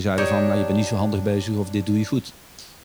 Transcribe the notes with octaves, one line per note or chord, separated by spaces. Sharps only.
D4 D#4 G4 C#5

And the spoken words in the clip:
zeiden van, nou, je bent niet zo handig bezig of dit doe je goed.